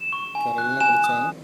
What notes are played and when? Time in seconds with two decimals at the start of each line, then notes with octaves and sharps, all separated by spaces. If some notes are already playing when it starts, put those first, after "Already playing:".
Already playing: E7
0.13 C#6
0.35 G#5
0.58 F#6
0.80 G#5 E7
1.04 D#6